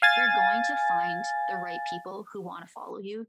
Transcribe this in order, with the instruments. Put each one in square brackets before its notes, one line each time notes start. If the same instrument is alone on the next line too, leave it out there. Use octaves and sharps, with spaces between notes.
[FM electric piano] F5 G#5 A6